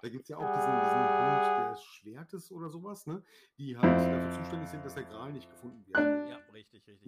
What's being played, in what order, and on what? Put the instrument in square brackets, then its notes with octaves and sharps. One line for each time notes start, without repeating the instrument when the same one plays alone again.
[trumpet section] G3 G#4 F#5
[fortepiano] F2 C4 E4
D4 F#6